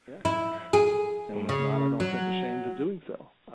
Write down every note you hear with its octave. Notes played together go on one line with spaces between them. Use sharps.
E4
G#4
C#3
F#3